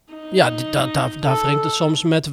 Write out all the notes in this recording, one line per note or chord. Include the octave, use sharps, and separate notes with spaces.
D#4
A4